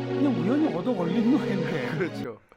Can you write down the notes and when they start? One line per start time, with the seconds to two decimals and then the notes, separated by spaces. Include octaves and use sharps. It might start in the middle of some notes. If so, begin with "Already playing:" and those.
Already playing: B2 A#3 C#4 F#4
0.39 G#4
0.68 C#3 G#3 B3 A#4
0.98 B4
1.56 G#5
1.86 A#2 G#3 C#4 F#5